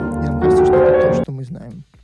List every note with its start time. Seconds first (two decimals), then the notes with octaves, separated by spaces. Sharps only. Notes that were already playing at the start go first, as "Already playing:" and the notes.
Already playing: D#2 D3 G3 A#3 F4
0.42 F#2 D#3 F#3 A3 F#4
0.57 G4
0.73 C5
0.83 D5
0.93 C#5
1.04 C#3 F3 A#3